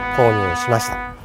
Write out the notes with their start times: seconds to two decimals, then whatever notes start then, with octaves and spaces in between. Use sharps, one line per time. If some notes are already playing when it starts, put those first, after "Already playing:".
Already playing: B3
0.76 B3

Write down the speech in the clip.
購入しました。